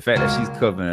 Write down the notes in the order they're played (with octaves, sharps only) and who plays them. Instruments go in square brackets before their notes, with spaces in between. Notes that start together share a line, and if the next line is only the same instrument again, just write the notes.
[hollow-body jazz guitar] C#2 [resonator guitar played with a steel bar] F#3 A#3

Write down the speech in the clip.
fact that she's covering